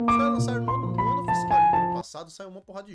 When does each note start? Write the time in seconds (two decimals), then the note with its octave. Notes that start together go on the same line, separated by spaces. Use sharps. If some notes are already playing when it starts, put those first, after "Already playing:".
Already playing: A#3
0.08 D6
0.38 A#2
0.68 C6
0.83 F3
0.98 B5
1.28 F3 A5
1.51 G#5
1.73 F3 A5